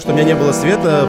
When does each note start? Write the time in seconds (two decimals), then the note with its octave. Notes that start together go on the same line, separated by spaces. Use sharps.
0.04 E3 G3 A#3
0.86 D#3 G3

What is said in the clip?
что у меня не было света,